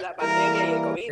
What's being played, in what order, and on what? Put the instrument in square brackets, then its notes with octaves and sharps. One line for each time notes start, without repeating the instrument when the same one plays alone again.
[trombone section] E3 G3 A#3 E4 [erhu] A#4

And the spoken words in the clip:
la pandemia y el COVID.